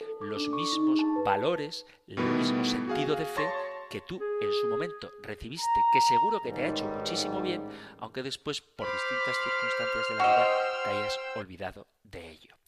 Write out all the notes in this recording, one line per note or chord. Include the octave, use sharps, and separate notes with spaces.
A4
D6
D4
C#6
D#4
G#4
A5
B4
B2 D#3 E3 G3 A3 B3
F#4 G#4 F5
C#5 A5 C6 C#6 A6 A#6
G#4
A#5
A1 G#2 D#3 G3
C5 B5 D6 F6
F#4 D#5 G5 E6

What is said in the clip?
los mismos valores, el mismo sentido de fe que tú en su momento recibiste, que seguro que te ha hecho muchísimo bien, aunque después por distintas circunstancias de la vida te hayas olvidado de ello.